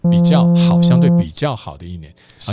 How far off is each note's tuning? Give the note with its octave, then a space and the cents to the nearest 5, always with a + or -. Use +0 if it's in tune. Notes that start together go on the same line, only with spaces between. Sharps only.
F3 -25